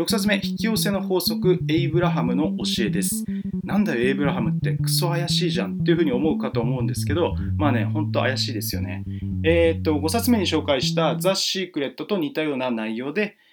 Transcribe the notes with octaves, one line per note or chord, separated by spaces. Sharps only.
G3
G3
F#3
F#3
E3
G3
A3
E3
D3
C#3
D3
E3
F#3
G3
G3
G3
E3
F#3
A3
G3
G3
F#3
F#3
G3
A3
G3
E3
F#3
D3
E3
D3
D3
E3
F#3
E3
F#3
G3
G3
A3
B2
C#3
B2
A2
F#2
G2
E2
G2
F#2
A2
F#2
G2
G2
G2
F#2
E2
F#2
E3